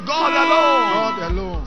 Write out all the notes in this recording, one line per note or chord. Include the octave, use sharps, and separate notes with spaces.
E4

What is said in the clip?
God alone. God alone.